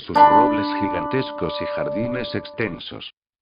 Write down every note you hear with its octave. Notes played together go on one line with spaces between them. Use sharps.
D4 B5